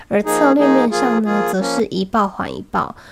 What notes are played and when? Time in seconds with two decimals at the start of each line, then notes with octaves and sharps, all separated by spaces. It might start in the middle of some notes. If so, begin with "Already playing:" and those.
0.25 F3 A#3 D#4 G#4
0.58 F3 A#3 D#4 G#4
0.91 F3 A#3 F4 G#4
1.25 F3 A#3 F4 G#4
1.58 F3 A#3 C#4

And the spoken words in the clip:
而策略面上呢，则是一报还一报，